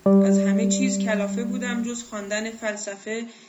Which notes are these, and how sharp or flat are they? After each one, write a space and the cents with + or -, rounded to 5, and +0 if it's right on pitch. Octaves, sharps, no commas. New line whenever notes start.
G3 +0 D5 +0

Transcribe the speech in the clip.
از همه چیز کلافه بودم جز خواندن فلسفه